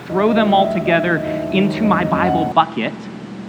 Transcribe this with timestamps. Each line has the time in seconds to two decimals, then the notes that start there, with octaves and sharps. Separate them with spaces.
0.09 D#2 D#5
0.19 E5
0.29 D#5
0.38 F#3 E5
0.47 D#5
0.57 E5
0.67 F#3 D#5
0.76 E5
0.85 D#5
0.96 D#3 E5
1.25 D#2
1.54 D#2
1.83 F#2 D#5
2.12 F#2
2.26 F#5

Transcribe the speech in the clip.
throw them all together into my Bible bucket,